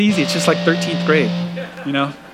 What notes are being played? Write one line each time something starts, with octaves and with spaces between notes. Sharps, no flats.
F3 D5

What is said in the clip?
easy. It's just like 13th grade, you know?